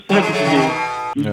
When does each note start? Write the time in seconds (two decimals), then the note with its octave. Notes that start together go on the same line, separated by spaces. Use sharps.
0.09 D#3 F#3
0.22 G#3
0.32 F#3 A3
0.44 D#3 F#3
0.55 B2 D#3
0.67 B2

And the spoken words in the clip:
sou desse jeito. E, uhum.